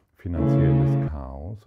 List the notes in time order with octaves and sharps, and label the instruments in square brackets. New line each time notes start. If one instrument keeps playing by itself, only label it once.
[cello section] C#3 [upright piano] E3 A3 C#4 E4